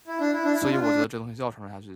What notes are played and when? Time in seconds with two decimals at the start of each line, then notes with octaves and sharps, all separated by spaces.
0.07 E4
0.20 D4
0.32 E4
0.45 D4
0.53 E4
0.62 D4
0.71 F4
0.81 D4